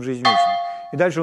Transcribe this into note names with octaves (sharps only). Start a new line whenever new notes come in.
F5 G5 C#6 D#6 A6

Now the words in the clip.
в жизнь вечную. И дальше